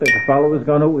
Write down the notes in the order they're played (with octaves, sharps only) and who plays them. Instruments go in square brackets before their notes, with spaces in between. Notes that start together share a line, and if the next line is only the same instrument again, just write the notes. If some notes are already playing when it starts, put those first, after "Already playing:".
[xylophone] A#6 D7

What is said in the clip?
the fellow was going to,